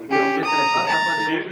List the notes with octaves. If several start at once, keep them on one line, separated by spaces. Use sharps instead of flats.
C#4 G4
A#5 D#6
A#5 A6